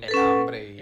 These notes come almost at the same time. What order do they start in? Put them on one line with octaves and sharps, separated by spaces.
A4 B4 C#4 F#5